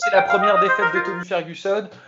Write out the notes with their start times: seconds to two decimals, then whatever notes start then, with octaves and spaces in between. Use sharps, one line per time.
0.03 F5
0.16 G5
0.29 F5
0.42 D#5
0.56 D#5
0.69 C5
0.82 A#4
0.95 F4